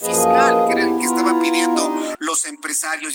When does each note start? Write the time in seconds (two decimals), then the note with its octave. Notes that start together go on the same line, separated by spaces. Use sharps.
0.02 F#2 F3 A#3 G#4 B4 D#5
0.66 B3 E4 G4
0.99 B3 E4 F4 A#5
1.75 D4 D#4 G4 D#5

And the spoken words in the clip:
fiscal, que era el que está estaban pidiendo los empresarios.